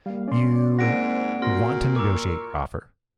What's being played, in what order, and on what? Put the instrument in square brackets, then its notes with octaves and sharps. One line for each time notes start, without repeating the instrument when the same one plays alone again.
[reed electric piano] G3 A#3 [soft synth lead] F5
[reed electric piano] C#4 C6 [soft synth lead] D5
[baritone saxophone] G#2 [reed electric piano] A#3 D5 F#5 [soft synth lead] C4 [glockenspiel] A#6 D7
[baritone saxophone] A#2 [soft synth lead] F#4 [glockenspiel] C6 F6 A#6
[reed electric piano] A#4 E6 [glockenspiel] A#5 D6 [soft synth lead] C#6